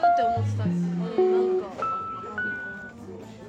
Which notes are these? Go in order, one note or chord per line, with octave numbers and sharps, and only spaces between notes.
F5
G#2
F3
F#4
E6
F#6